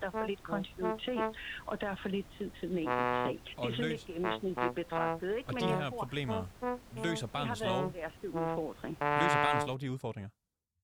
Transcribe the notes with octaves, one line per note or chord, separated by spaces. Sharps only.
A3
E3
A3
A3
B2
A2
B2
E3
F#3
A3
B3
A3
F#3
E3
D3